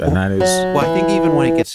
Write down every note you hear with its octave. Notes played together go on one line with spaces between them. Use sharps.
F#3
E3